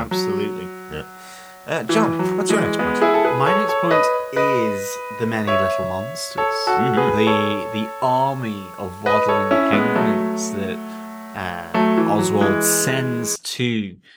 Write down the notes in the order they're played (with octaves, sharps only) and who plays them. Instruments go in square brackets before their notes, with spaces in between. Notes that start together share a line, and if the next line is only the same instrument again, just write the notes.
[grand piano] F#3
E3
F#3
E3 G#3
G#3 B3
E4 G#4
A4
G#4 B4
A4 C#5
A4 C#5
B4 D#5
B4 D#5
C#5 E5
A4 C#5
F#4 A4
G#4 B4
A4 C#5
B4 D#5
A4 C#5
C#4 E4
G#3 B3
F#3 A3
F#3 A3
E3
F#3
E3 G#3